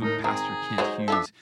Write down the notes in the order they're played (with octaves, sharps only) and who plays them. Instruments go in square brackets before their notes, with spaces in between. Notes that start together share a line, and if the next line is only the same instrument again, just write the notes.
[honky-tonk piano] A2 A#4 [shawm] D#4
[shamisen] D#3 C4 [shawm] G#4 [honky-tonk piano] A#5
[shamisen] F#3 G#3 D#4 [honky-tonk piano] C5
[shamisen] D4 F4 A4 [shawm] E5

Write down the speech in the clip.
what Pastor Kent Hughes